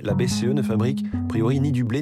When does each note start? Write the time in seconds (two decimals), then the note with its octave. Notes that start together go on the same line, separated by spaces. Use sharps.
0.10 C#3 F#3
0.30 G#2 G#3
0.72 G#2
1.13 F#2 B3
1.34 C#3
1.54 F#2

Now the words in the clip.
La BCE ne fabrique a priori ni du blé